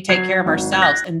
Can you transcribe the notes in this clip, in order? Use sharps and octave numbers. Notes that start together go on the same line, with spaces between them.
F#3 G#6 C7
G#1
G#6
F#6 A#6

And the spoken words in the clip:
take care of ourselves. And